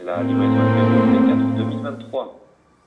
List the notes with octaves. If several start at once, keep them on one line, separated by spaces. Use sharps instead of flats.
A2 A#3 C4